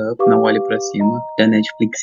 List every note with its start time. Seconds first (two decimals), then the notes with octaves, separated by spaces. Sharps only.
0.19 G4 B4 F5 C#6 D6
1.00 D#5 A#5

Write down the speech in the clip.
Up, Não Olhe para Cima, da Netflix.